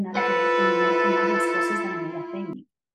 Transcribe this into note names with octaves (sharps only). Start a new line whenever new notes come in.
E4 F4 A4 B4 C5 F#5